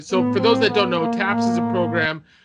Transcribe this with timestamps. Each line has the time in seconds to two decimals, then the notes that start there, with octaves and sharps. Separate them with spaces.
0.11 A2 B3
0.40 C4
0.70 B3
0.99 A#3
1.28 A2 A#3